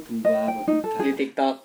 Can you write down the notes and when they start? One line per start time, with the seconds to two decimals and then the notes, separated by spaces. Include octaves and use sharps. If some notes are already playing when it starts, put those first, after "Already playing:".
0.25 D#5
0.48 G5
0.68 D#4
0.84 A4
0.99 G#4